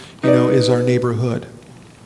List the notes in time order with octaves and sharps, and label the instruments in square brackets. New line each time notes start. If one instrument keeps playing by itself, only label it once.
[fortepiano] D#4 D5 [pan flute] B4